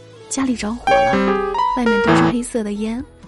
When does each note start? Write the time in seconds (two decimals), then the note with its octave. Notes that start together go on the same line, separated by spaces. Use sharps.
0.87 C#5 G5
1.13 G3 C4
1.27 G4 G#4
1.54 A#5 B5
1.86 A#4
2.07 E2 A2 E3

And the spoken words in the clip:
：“家里着火了，外面都是黑色的烟。”